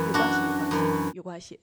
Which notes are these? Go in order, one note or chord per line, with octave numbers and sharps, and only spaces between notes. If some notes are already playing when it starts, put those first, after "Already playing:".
Already playing: F#2 E3
D4 F#4
F#2 E3